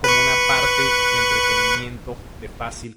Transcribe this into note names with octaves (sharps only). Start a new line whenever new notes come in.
B4 C#6